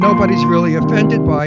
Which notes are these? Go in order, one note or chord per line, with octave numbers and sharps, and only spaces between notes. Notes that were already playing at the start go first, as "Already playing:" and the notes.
A#2 F3 C6
C3 D#3 G3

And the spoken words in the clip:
nobody's really offended by